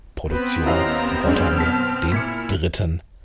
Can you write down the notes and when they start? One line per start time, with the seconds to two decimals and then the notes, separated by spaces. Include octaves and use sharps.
0.32 B3 C4 B4 B5
0.66 D#2 C#4 E4 D#5 F5 A#5 F6
1.25 F#2 G#3 C#4 D4 F6
1.56 B2 A5 B6
2.12 A#2 E4 D6 G#6 B6 C#7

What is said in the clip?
Produktion. Und heute haben wir den 3.